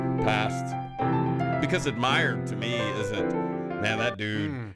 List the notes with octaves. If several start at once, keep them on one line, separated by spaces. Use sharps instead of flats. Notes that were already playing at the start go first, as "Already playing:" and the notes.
Already playing: C3 F3 C4 E4
A4
F5
G5
F2 C3 E3 A3 C4 G5
A5
G5
F5
E5
C3 F3 B3
D5
D5
C5
B4
D3 F3 C4 E4 B4
A4
G4
F4
G4
D5